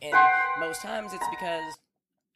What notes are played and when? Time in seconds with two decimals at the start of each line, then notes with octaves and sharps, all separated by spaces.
0.12 B4 F#5 G5 C6
1.21 A#5